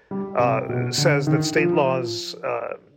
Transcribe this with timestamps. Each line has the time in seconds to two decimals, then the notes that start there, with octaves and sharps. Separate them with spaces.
0.11 G3
0.39 C3
0.69 B2
0.98 D3
1.27 D#3
1.57 F3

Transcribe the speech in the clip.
uh, says that state laws uh,